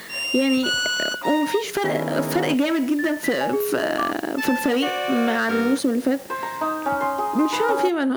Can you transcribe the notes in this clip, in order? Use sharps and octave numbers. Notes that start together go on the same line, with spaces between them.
F7
F#6
A#5
D#3 B3 C#4 E4 G#4 A#4
A6
B6
G#5
G#4
D#5
D6
A5
F#4 C5 D5
G2 B3 A#4
C5
A#5
D#4
C#4
C6
G#4
C6
B4
C#4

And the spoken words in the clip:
يعني ومفيش فرق فرق جامد جدا في في في الفريق عن الموسم اللي فات. مش فاهم في مالهم.